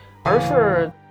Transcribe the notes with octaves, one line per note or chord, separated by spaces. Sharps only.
D2 A2 C#3 E3 F5 G#5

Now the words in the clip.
而是